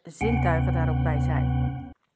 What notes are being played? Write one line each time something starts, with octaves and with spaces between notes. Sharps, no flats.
D2 C3 B3 C#4 F#5 G5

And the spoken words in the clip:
zintuigen daar ook bij zijn.